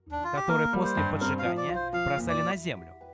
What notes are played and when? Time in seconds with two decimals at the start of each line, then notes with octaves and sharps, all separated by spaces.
0.11 D4
0.24 F4
0.36 G4
0.48 A#3 A#4
0.73 G3
0.85 C5
0.97 G2
1.21 C4 A#4
1.39 F5
1.45 F3
1.57 D5
1.69 F4
1.75 C5
1.93 F3 F5
2.17 A#2
2.29 D5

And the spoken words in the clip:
которые после поджигания бросали на землю,